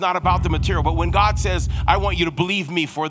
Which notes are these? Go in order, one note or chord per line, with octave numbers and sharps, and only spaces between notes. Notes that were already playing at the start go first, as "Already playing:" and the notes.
B1 E2 A2 C3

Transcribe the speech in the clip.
not about the material. But when God says, I want you to believe me for